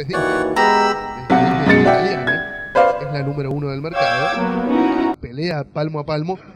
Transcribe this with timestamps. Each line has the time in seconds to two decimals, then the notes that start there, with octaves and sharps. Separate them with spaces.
0.13 D#2 E3 F#4 C#5 D5 F#5
0.56 G#3 B3 G4 A#5 B5 E6
1.30 B1 C3 F#5
1.66 F#2 B2 G#3 A6 C#7
1.85 F#4 D5 E5 G5
2.27 G#6
2.75 B4 C5 D5 F5
3.93 C#5 F5 G5 D6 E6 G#6
4.35 F#3 A#3 B3
4.66 B3 C#4 D#4 E4 F#4 A#5